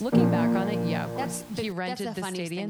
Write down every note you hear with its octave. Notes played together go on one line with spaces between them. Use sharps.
A#2 F3 A#3 D4